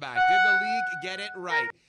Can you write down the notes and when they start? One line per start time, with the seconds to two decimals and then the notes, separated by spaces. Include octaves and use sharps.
0.17 F#5
1.51 A#4